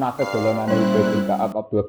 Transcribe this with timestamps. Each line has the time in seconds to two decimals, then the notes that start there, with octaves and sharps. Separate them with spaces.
0.18 G2 F5 C7
0.68 A#2 G3 C#4 E4 C5 F#6